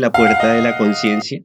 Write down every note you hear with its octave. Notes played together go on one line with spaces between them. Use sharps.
F5
F#5
D#5